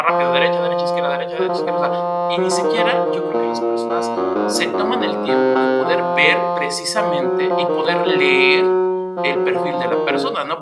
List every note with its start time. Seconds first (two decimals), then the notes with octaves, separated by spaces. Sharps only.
0.09 F3
1.38 F#3
1.49 F3
1.58 D#3
1.67 F3
2.37 F#3
2.51 F3
2.63 D#3
2.77 F3
2.92 F3
3.06 D#3
3.33 A#2
3.61 A#2
3.89 A#2
4.16 F#2
4.35 G#2
4.54 A#2
4.73 F#2
5.00 G#2
5.27 C3
5.55 C3
5.83 F3
6.95 F3
7.22 F#3
7.50 F3
7.68 D#3
7.87 F3
8.06 F#3
9.17 F3
9.35 F#3
9.54 F3
9.72 F3
9.90 D#3
10.10 C#3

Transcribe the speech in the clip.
Rápido, derecha, derecha, izquierda, derecha, derecha, izquierda. O sea, y ni siquiera yo creo que las personas se toman el tiempo de poder ver precisamente y poder leer el perfil de la persona, ¿no?